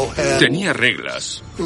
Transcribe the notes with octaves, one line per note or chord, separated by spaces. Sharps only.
G2 D#3 G#3 B3 F4